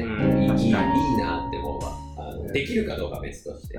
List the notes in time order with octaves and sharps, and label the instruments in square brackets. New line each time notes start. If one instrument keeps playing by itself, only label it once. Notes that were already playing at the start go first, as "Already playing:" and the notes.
[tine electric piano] C#3 C4 D#4 [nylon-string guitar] G3 C#4
[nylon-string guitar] C#4 [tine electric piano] A#5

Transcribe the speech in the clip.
うんいいいいいなって思うわ。あのねできるかどうかは別として。